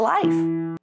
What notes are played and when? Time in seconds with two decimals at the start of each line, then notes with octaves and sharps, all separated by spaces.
0.23 E3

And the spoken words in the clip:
life.